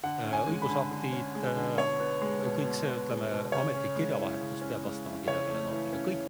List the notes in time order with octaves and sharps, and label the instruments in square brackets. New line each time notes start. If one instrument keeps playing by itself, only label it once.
[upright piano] D3 F#5
C#4
G#5
G#3
B5
D3
D3
C#4
G#3
D3
B2 C#5
B3
G#3
B2
B2
B3
G#3
B2
C#3 C#5
C#4
G#3
E4
C#3
C#4
G#3
E4
C#3 C#5
A3
E3
C#4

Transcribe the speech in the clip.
äh, õigusaktid, äh, kõik see, ütleme, ametlik kirjavahetus peab vastama kirjakeele normile, kõik